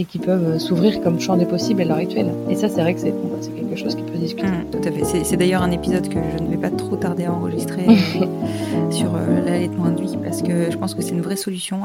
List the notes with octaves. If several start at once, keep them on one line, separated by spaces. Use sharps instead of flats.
F#3 A3 D#4
B2 D#4
E4
D#4
F#3 A3 D4
E4
B2 D#4
F#3 A3 E4
B2 D#4
F#3 A3
A#2 D4
G3 A#3 D4
A#2 D#4
G3 A#3 D4
A#2 D#4
G3 A#3
D4
A#2 D#4
G3
A#3
E4
D2 D#4
D3 G3 A4
D2 G#4
D3 G3
D2
D3 G3
D2
D3 G3
G#2 F#4
G#4
E3 G#3 C#4 G4
G#2 G#4
A4
E3 G#3 C#4 G#4
G#2
E3 G#3 C#4 F#4
G#2 E4
D#4
E3 G#3 C#4
G#2 D#4
F3 A3 C#4 D4
G#2 D#4
F3 A3 C#4 D#4
G#2 D4
E4
F3 A3 C#4 D#4
F4
G#2 E4
F3 A3 C#4 G4
G4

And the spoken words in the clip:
et qui peuvent euh, s'ouvrir comme champ des possibles à l'heure actuelle. Et ça, c'est vrai que c'est bon, bah, c'est quelque chose qui peut se discuter. Mm, tout à fait. C'est c'est d'ailleurs un épisode que je ne vais pas trop tarder à enregistrer euh, sur euh, l'allaitement induit parce que je pense que c'est une vraie solution.